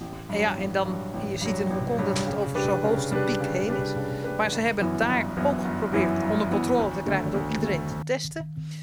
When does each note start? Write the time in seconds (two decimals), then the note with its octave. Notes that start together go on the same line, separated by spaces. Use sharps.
0.01 A1
0.29 G2 F#3
0.57 A1
0.85 G2 F#3
1.14 A1
1.42 G2 F#3
1.70 A1
1.98 G2 F#3
2.27 C#3
2.55 G3 D4 G4 B4
2.83 C#3
3.11 G3 D4 G4 B4
3.40 C#3
3.67 G3 D4 G4 B4
3.96 C#3
4.24 G3 D4 G4 B4
4.52 G1
4.81 F#2 E3 B3 E4
5.09 G1
5.37 F#2 E3 B3 E4
5.65 G1
5.93 F#2 E3 B3 E4
6.22 G1
6.49 F#2 E3 B3 E4
6.78 D2
7.06 D3 A3
7.34 D2
7.63 D3 A3